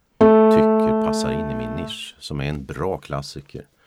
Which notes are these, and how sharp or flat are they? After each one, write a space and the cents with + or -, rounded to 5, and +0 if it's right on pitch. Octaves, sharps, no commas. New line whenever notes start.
A3 -10